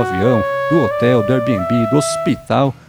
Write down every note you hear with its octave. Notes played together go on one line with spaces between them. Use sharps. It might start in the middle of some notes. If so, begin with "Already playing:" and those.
Already playing: F#4
C#5
D5
E5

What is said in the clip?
avião, do hotel, do Airbnb, do hospital,